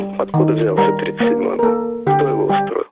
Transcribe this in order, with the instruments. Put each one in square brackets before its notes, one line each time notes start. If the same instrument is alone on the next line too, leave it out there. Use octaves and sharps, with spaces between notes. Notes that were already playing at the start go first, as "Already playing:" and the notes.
Already playing: [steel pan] G3
D#3
G3 A#4
A#3
A#4
A#3 A4
D3 G4
G3 G4